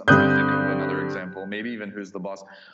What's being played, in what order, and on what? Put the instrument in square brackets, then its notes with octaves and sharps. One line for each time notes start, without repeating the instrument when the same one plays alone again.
[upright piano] G2 D3 C4 D#6 F#6 G6